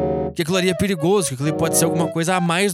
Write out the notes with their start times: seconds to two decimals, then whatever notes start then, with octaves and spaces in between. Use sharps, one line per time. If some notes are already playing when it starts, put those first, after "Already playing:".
Already playing: D#2 C#3 F#3
0.54 E5
0.68 E5
0.76 D#5
0.97 C#5
1.20 C#5
1.42 G#2 D#3 F#3 D5
1.72 D#5
2.02 E5
2.31 G5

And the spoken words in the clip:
que aquilo ali é perigoso, que aquilo ali pode ser alguma coisa a mais